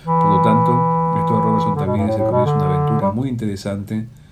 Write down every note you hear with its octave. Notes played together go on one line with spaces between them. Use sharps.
E3
D3
B2
G2
A2
A2
B2
D3
G3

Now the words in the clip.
Por lo tanto, esto de Robertson también es el comienzo de una aventura muy interesante